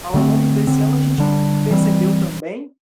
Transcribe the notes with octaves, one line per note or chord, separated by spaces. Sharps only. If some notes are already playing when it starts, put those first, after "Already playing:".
D3 A3 C4
D3 C4
D3 G3 D4
E3 G3 C4